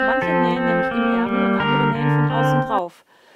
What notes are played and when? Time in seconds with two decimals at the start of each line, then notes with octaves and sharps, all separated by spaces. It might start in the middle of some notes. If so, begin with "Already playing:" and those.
Already playing: C4
0.22 F3 A4
0.56 C4
0.91 A#3
1.26 G3
1.60 D3 A#4
1.95 D3
2.30 C4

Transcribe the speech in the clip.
Manche nähen nämlich im Ärmel und andere nähen von außen drauf.